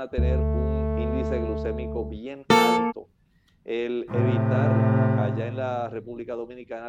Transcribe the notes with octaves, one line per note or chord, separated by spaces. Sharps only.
D2 A3
F3 A#3 A4
A2 C3